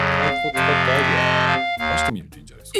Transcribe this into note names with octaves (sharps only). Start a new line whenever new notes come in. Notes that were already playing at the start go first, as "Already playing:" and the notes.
Already playing: F2 C#3 F#3
F5
F2 C3 F3 F5
E5
D#5
F5
D#2 F5